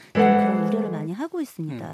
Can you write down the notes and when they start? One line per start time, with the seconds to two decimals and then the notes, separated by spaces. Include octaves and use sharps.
0.15 E3 G#3 A4 C5 F#5